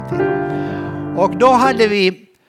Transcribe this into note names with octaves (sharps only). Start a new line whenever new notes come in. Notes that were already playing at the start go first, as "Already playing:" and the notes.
Already playing: C2
D3 F4
G4
G2 F4
G1
G1
D3
G2
G1
G1
F3 G4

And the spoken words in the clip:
tiden. Och då hade vi,